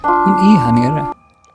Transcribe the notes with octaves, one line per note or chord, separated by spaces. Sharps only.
D4 F4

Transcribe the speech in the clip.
hon är här nere.